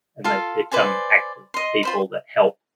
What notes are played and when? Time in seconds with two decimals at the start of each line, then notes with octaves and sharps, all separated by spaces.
0.24 F4 A4 F5
0.71 B4 C5 D5 G#5
1.54 D#5 C6
1.83 F4 C5 B5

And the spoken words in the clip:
and they've become active people that help